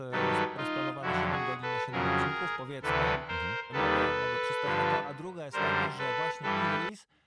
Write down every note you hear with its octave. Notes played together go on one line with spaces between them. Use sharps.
G2 D#3 F#3 A4 B4
D#4 F4
F2 D3 F#3 E4 F#4
F#4 G#4
A4 B4
F2 C#3 F#3 G#4 A#4
D2 C3 E3 A4 B4
A#4 C5
D#2 D#3 G3 A4 B4
G2 D3 F3
F#2 D3 G3 A#4 C5
A4 B4
G2 E3 G3 A4 B4